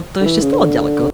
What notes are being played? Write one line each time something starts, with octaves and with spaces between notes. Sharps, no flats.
D3
E3
C#3
D3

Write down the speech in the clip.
to je ešte stalo ďaleko od